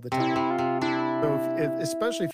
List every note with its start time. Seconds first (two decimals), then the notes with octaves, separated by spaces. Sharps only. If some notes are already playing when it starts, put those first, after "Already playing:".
0.12 C3
0.20 E4
0.36 C3
0.51 F4
0.58 C3
0.81 D4 E4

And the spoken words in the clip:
the time. Right. So if, if especially if